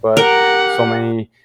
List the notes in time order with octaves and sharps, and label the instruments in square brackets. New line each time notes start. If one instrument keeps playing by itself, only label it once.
[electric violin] G4 F#5 [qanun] A#4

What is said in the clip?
but so many